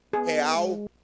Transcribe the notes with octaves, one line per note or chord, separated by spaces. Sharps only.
B3 G#4
G#3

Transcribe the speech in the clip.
real